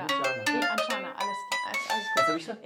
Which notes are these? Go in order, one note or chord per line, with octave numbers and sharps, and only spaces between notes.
C#4
C5
D4
F5
D#5
C4
B5
B5
C#6
A5
E5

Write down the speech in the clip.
Anschana. Eh, Anschana, alles klar. Alles, alles gut. Was habe ich gesagt?